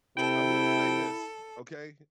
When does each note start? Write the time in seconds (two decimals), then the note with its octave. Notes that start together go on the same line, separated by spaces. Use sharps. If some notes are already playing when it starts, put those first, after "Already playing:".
0.17 C3 E4 A4 G5